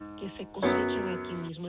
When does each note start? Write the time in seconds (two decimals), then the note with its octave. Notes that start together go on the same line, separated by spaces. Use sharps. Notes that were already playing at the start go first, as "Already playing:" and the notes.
Already playing: G#2
0.62 F#2 F#3 B3 C#5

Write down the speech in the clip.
que se cosechan aquí mismo.